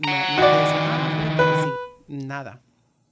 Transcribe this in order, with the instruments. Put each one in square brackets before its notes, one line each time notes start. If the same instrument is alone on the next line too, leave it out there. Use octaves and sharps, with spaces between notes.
[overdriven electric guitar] F#5 A#5
[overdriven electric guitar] D#3 E3 [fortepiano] F#4 D5
[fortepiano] B4